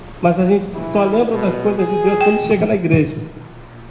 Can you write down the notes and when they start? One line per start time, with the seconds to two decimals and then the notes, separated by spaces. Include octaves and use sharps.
0.73 E3 E4
1.31 B2
1.77 G#4
2.21 G5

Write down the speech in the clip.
Mas a gente só lembra das coisas de Deus quando chega na igreja.